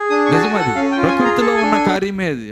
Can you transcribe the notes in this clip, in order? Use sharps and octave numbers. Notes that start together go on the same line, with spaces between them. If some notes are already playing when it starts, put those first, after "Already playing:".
Already playing: G#4
D4 D#6
C#6
F#4 A5
G#5
A4
F#5
C#4 F5
G5
F4
G#5
G#4
A#5
A4 A5
G#5
D4
G#5